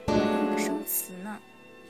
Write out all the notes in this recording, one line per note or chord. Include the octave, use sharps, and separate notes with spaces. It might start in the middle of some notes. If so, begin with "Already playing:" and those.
F3 F#3 G#3 A3 D4